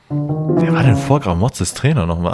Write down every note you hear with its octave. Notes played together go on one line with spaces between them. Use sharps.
D3
D#3
F3
E3
C#3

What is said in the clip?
Wer war denn vor Gramotzes Trainer nochmal?